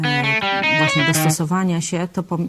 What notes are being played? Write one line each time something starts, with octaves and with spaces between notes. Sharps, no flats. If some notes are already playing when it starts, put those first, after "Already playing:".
B3
A3
G3
D#4
C#5
E4
D#3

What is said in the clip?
właśnie dostosowania się, to,